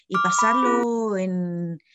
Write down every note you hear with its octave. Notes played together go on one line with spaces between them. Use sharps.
D6 F6
B5 D6
C4 F4 G#4